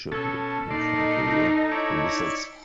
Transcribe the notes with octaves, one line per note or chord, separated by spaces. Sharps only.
B2 C#4 A4
A#2 D#4 D5 C6
E4 C#5 D5